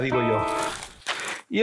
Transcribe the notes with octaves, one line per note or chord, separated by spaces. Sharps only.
D#4 E4 A4 D#5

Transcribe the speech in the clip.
digo yo. Y